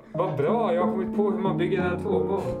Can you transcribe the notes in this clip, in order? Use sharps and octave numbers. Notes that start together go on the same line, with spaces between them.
D#3 D#5
A3
A3 A4
A3
D#3
F#2
F#3 A#4
C5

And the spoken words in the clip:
vad bra. Jag har kommit på hur man bygger en atombomb.